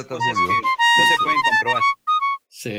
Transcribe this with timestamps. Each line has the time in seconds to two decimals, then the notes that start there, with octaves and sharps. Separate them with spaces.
0.20 A#5
0.35 C#6
0.49 C#6
0.64 C6
0.78 A#5
1.18 D#6
1.27 C#6
1.35 C6
1.43 A#5
1.51 A5
1.66 A#5
1.75 D#6
1.80 C#6
2.07 D#6
2.21 C#6